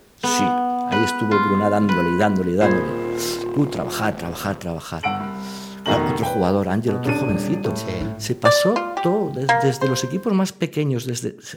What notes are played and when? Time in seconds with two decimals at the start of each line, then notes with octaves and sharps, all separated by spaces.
0.23 B3
0.92 B4
1.31 F4
1.89 B4
2.61 D#1 A#2 C4 F4 G#4 C5 B5
5.03 G1 F#5 E6 D7 F#7
5.20 C2
5.86 F1 B2 D#3 A#5 F#7
6.23 B4 G5
6.88 B2
7.05 D#1 D4 D#7
7.29 G3
7.65 A2
8.01 G#1 E4
8.45 D5
8.76 F4
8.97 G4
9.49 A#3
9.81 C5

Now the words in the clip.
sí. Ahí estuvo el Brunat dándole y dándole y dándole. Tú trabajar, trabajar, trabajar. Ah, Otro jugador, Ángel, otro jovencito. Sí. Se pasó todo, des- desde, los equipos más pequeños, desde,